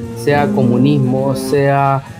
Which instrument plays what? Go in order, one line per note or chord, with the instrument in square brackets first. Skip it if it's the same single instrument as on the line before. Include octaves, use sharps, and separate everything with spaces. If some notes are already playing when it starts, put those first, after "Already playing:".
Already playing: [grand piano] A#2 A#3
[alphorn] C3 [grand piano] G#3
[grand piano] C4
[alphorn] C3 [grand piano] G3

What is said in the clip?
sea comunismo, sea